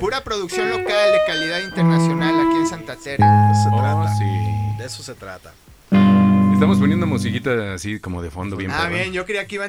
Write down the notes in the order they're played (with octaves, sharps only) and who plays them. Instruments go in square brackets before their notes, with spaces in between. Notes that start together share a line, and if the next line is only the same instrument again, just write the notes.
[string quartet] F#4
D#5
G6
E3
E4
[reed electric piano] G#2 G#5
[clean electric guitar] B1 G2 F4 [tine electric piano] G3